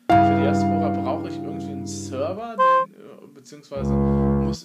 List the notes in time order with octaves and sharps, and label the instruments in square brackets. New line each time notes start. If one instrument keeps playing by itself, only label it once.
[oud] G2 C#3 [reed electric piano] E4 [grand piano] F5
[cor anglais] C5
[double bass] C#2